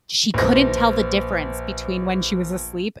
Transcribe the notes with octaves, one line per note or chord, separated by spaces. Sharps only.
A#1 B4 C5 A#6